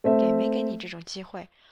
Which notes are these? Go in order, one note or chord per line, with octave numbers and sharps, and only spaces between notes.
A3 C4 E5